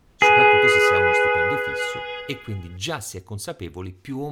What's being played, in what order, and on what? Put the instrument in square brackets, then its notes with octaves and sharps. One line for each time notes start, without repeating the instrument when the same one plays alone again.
[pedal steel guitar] G#4 [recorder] B4